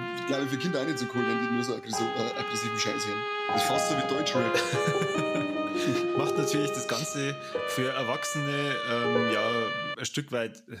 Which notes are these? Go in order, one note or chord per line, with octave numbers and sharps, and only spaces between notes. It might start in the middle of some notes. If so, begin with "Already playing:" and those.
Already playing: F4
G4
G4
G#4 G5
G#4
G5
F5
F5
D#5
F5
D5
F4 C5
B4
G#4 D5
G4
D#4 D#5
D4
D#4 D#5
F4
F4
G4
G4
G#4
G#4
B4 D5
G#4
B4